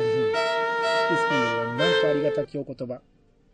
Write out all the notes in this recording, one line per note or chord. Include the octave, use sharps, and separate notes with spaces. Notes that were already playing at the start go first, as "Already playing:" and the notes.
Already playing: A4
A#4 E5
E5
D5
A4 C5